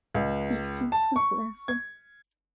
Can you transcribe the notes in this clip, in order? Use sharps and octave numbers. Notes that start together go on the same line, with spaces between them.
C#2
A5
C#6
G#6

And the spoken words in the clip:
内心痛苦万分。